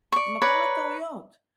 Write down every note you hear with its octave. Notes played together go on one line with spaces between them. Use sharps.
D5 C#6
B4 C#5 D5 A#5